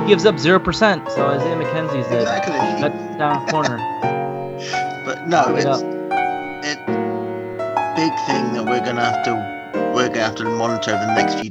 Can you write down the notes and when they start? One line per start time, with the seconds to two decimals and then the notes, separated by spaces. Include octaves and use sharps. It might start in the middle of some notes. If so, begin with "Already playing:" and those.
Already playing: C3 E3 A3 A4 A#4
1.06 C#5
1.16 B2 G3 A#3 C5
1.40 B4
1.64 C5
1.88 C#5
2.12 D5
2.36 G5
2.51 A5
2.59 A2 F3 G#3 G#5
3.30 A#5
3.54 A#5
3.78 A5
4.02 C#3 F#3 A#3 G5
4.73 F#5
5.44 D#3 F#3 A#3
6.11 G5
6.17 F#5
6.87 A2 F#3 A#3
7.59 E5
7.77 G#5
7.95 A5
8.12 A5
8.27 A5
8.30 D3 F#3 A3 G#5
8.67 F#5
9.02 F#5
9.13 F5
9.23 F#5
9.74 D#3 G3 A#3 C5
10.45 A#4
10.68 E5
10.93 F5
11.08 G5
11.16 D#3 G3 A#3 F#5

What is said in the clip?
gives up zero percent. So Isaiah McKenzie's the exactly. touchdown corner. But no, Lock it it's up. it big thing that we're gonna have to we're gonna have to monitor the next few